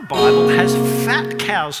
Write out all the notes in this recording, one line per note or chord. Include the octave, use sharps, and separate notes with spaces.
C3 F#3 A#3 D#4 G#4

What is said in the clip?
Bible has fat cows